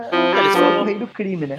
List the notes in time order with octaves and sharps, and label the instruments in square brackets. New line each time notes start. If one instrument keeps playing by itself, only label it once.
[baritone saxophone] F3 [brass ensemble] C4 E4
[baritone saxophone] G3
[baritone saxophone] F3 [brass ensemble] B3 D4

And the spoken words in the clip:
pra, pra eles foram, do rei do crime, né?